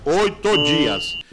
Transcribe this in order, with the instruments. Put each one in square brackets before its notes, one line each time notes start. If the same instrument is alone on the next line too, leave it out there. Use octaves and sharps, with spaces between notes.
[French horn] D3 [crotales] F7 F#7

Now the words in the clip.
Oito dias.